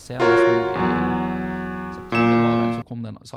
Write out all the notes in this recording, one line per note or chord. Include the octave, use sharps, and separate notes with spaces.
F4 F#4 A#4 C#5
E2 F#3
A#2 E7